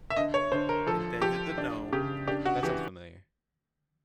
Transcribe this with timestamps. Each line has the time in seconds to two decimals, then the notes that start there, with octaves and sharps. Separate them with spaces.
0.10 E5
0.16 D3 D#5
0.34 C#5
0.52 D3 C5
0.69 A#4
0.87 F3 A4
1.22 F3 G4
1.58 D4
1.93 C#3 G4
2.27 D4 G4
2.46 F#4
2.63 E3 G4